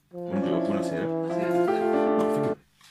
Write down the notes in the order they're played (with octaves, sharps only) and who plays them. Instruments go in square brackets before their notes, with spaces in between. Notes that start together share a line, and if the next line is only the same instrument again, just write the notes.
[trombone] F3
[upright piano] C#4
D4
E4
[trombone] E3
[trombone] F3 [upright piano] E4
[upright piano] F4
F4
[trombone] A3 [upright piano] G4
[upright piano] F4
D4
D4